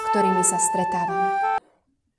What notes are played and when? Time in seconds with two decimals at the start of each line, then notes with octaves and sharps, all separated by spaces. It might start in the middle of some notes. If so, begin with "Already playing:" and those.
Already playing: A4 A5
1.09 G4 G5
1.43 A4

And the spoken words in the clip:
ktorými sa stretávame.